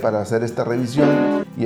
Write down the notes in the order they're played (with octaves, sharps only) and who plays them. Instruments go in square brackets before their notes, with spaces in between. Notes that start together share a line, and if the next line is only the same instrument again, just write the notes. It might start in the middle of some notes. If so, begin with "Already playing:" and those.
[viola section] G#3 F#4 [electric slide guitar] B3 C4 [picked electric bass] D4 [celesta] D5